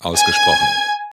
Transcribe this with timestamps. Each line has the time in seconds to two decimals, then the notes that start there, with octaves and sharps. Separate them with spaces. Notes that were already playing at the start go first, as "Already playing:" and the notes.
0.15 G#5 G#6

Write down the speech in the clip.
ausgesprochen.